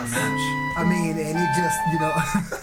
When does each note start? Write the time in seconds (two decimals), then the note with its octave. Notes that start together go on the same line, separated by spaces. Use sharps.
0.15 D3 C4 C5 B5
0.80 G#3
1.35 G5 A5
2.00 D#6